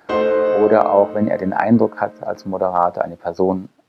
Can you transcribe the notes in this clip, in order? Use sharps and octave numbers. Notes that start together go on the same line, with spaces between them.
A3 D#4 C5 F#5